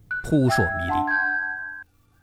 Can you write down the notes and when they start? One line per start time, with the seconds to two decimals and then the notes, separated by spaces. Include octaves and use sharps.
0.11 F#6
0.48 E5 G5 E6 G#6
0.88 D4 F#5 A5 C6
1.07 G6 G#6